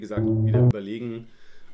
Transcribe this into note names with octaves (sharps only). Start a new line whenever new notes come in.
A2
B2